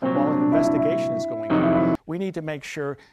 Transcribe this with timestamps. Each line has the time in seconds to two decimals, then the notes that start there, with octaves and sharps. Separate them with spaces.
0.02 C2 A#2 F#3 C4
0.15 D4
0.27 D4
0.40 D4
0.52 E4
0.64 E4
0.76 E4
1.50 F2 C3 D#3 F#3 D#4
1.62 E4
1.75 E4